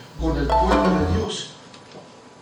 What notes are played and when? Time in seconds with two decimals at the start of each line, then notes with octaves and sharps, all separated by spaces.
0.19 A#1
0.50 E5 A5
0.71 D4 E4 C5
0.84 D#3 F#3 F#4 C#5
1.00 F2